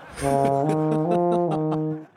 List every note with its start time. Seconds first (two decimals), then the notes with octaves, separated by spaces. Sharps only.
0.22 C#3
0.64 D#3
1.06 F3
1.48 D#3